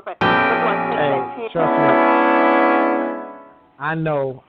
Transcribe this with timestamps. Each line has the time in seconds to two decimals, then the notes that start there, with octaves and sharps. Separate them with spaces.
0.21 A#1 B3 C#4 G4 A4
1.57 G#3 B3 C#4 D4 E4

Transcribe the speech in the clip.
what I'm saying? But do I take Hey, that chance? trust me. Or not? I know,